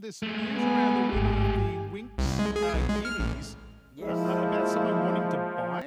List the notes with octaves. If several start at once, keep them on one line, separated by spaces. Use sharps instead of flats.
G#3 A3
B3 G#5
G#1 G2 G4 G#5
C2
G#3
G#4
B1
G#3
F6
A1
F3 G#3 A#3 E4